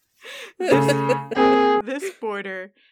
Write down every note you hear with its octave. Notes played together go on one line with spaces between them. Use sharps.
C#3 A3 C#4
A#3 C4 G#4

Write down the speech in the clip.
this this border